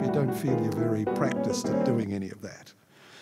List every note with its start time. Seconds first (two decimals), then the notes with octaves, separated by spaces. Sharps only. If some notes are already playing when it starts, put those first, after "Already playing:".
Already playing: A2 E3 G3
0.08 F#4
0.28 F#4
0.47 D#3 G#3 B3 F4
0.77 E4
1.07 A#2 G3 B3 F#4
1.20 E4
1.36 C#4
1.50 B3
1.64 D#3 G3 A#3 C4
1.73 C#4
1.81 C4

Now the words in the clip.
you don't feel you're very practiced at doing any of that.